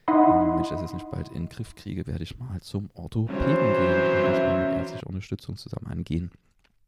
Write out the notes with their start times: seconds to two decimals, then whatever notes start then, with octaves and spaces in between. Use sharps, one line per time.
0.08 D#4 E4 D#5 F#5 B5 C6
3.29 C2 E3 F#3 C#4 C5
4.19 C#4 E5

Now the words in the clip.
Ähm, und wenn ich das jetzt nicht bald in den Griff kriege, werde ich mal zum Orthopäden gehen und das mal mit ärztlicher Unterstützung zusammen angehen.